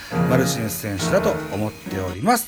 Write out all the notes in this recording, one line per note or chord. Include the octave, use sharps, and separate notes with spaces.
F#1 F2 C#3 F3 A#3
F1 D#2 D#3 A3
D#3 F#3